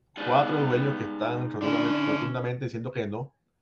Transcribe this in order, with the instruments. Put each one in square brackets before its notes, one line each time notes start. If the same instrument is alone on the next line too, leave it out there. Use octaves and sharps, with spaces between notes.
[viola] G3 B3 [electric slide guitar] D#4 G#4 D5
[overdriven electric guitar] D3 E4 [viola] C#4 [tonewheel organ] D4